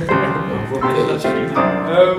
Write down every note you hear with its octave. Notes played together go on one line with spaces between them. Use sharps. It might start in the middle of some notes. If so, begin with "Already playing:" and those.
C#2 G3 C5
C#2 G4 C6 E6
A3 C4 F4 G4
C2 F#2 C4 D4 D6 D#6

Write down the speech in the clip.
Hoeveel mensen luisteren hier? Eh,